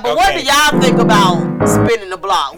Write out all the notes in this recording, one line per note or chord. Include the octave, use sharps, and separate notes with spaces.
D3 D#3 F3 G3 B3
A1 G#2 B3 G#4 D#5 C#6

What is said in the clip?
But what do y'all think about spinning the block?